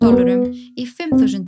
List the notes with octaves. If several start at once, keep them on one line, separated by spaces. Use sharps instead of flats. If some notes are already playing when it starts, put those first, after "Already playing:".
A#3
B3
C4